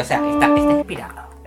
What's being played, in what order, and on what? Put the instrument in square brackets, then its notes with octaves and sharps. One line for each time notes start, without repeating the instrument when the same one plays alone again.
[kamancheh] D4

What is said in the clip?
O sea, está, está inspirado.